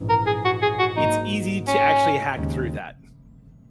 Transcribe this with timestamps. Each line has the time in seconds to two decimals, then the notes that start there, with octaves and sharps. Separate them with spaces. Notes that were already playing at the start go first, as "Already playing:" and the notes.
Already playing: A#1 G#2 E3 G#3 C#4
0.09 A#4
0.26 G#4
0.45 F#4
0.62 G#4
0.79 F#4
0.96 G#2 F#3 A#3 D#4
1.68 C#4
2.37 D#2 C#3 G#3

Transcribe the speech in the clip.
It's easy to actually hack through that.